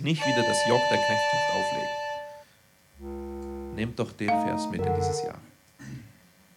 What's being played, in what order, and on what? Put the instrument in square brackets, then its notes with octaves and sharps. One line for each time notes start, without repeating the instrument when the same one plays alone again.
[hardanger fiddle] D5 A5
[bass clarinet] C#2
[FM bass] A3 [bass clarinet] D#4 [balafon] F5
[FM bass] F#2 [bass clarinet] D3 [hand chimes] A#4 F#5